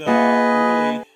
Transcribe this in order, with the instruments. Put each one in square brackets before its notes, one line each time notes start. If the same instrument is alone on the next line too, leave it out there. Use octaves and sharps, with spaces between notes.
[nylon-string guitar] A#3 F4 F#5 [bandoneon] G#4 B4 D#5